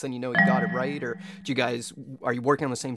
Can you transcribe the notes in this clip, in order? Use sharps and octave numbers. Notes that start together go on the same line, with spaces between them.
F3 G3